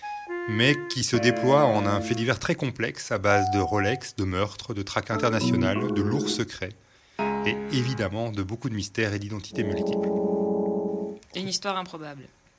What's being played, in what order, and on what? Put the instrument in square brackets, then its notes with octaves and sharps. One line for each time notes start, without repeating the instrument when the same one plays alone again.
[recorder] G#5
F4
[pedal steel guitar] A3 E4 F4 [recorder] D5
[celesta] F#5
[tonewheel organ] A3 D4 A4
[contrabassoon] B1 [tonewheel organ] B2 F#3 E4
[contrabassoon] G#2 [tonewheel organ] A3 F4 F#4
[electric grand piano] C#2 G#3 E5 A#5 D#7
[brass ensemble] F#2 A2 G3 G#3